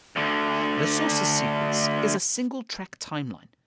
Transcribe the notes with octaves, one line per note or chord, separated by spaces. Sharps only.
D2 D3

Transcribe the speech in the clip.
The source's sequence is a single track timeline,